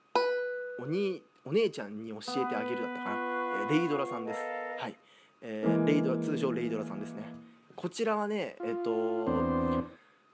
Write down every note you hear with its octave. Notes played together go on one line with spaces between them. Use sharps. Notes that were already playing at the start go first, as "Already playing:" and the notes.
B4
B3 B4
F4 C#6
A4 A#4 D#5 F5
E3 G#3 A#3
F4
E2 B3 C4 D4 C5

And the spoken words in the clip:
おにお姉ちゃんに教えてあげるだったかな、えー、レイドラさんです。はい、えー、レイドラ通称レイドラさんですね。こちらはねえっ、と